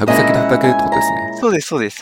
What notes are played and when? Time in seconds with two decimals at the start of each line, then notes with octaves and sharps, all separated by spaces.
0.07 A#2 G#3 C#4 E4 D#5
0.35 F#5
0.64 G#5
0.92 A#5